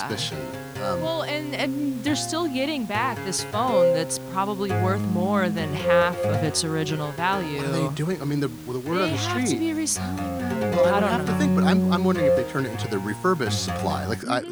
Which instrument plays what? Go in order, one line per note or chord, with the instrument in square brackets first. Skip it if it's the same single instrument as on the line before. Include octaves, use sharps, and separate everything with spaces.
[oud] A#2
C3
C#3
C3
A#2
A#2
C#3
C#3
A#2 A#3
C3 C4
G#2 G#3
F#2 F#3
F2 F3
D#2 D#3
F2 F3
G#2 G#3
A#2 A#3
F#2 F#3
C3
C#3
C3
D#2 D#3
A#2
G#2
F#2
F2
F#2
C3
G#2 G#3
F2 F3
F#2 F#3
F#2 F#3
F2 F3
D#2 D#3
C3
A#2
G#2
A#2
G#2
F#2
F2
F#2
F#2